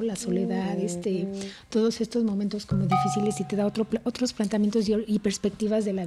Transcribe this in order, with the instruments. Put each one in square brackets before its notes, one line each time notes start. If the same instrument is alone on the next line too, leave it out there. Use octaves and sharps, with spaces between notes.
[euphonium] A#3
F3
G3
[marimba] C#3
[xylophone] F#5 G5 D#6